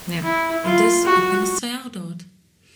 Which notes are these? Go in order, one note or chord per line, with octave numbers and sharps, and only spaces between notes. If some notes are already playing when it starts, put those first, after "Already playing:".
E4
F4
F#4